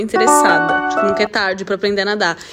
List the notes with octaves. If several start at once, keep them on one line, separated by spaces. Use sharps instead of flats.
F#4
D4
F#5
F#5
E5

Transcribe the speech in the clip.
interessada. Acho que nunca é tarde para aprender a nadar.